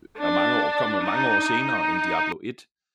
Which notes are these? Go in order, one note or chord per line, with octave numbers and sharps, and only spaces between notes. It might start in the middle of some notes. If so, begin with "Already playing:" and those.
D4
D#4
D#4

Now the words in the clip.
er mange år, kommet mange år senere end Diablo 1,